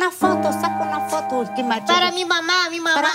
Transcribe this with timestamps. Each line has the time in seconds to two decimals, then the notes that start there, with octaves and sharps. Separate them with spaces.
0.21 G#2 D#4 E4 G5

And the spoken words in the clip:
na foto, sacou na foto. Que Matilde. Para me mamar, me mamar.